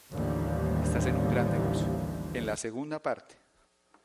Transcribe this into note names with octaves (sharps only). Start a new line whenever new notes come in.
A1 D#2 D3 E3 F3 G3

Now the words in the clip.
estás en un gran negocio. En la segunda parte